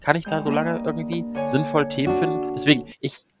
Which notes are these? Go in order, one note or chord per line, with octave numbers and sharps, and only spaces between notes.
G2 G#3 G6
A#3 D#5
D3 C#5 G#5
D4 F#4